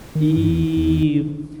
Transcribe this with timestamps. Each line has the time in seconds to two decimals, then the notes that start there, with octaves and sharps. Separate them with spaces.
0.15 D#3
0.37 G2
0.50 E2
0.77 E2